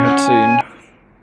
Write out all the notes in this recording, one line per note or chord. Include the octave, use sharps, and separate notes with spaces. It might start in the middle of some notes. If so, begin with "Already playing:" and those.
Already playing: C#4
F#5
G#5